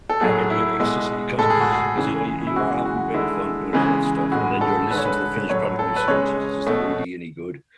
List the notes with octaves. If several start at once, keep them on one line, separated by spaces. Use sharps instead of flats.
A4
A2 F#3 A3 G#4
E4
B2 G#3
A2 G#3 A4
G#4
F#4
G#4
C#3 E3 G#3
E4
C#3 E3 G#3 F#4
F#4
D3 G#3 E4
C#3 E3 G#3
A2 G#3 F#4
A4
D3 G#3 B4 C#5
B4
A2 F#3 A3 C#5
A4
B4
C#3 G#3 C#5
B2 A3